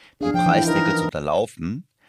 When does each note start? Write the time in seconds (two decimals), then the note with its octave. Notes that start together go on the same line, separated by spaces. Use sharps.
0.21 D4 G#4 F5
0.34 F3 G5
0.46 E3 E4
0.67 D#4 A#4 D#5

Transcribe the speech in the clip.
den Preisdeckel zu unterlaufen,